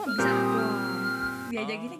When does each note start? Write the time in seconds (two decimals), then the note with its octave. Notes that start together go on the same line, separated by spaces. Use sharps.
0.07 F6
0.18 A#2 G3 C4 G4 A#4 G6
0.32 D#6
0.45 D#6
0.58 F6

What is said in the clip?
kok bisa Wah, diajakinnya